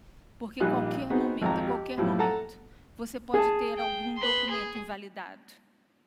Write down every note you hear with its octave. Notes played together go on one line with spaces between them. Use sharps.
A#1 A#2 G3 D#4 G#5 F#6
B3 C4 D#4 F#4 G#4
G#1 F2 A#5
G4
F#2 A2 F3 G3
A4 F#5 A5 A#5
G#4 A5
G5
B4 C6
G#4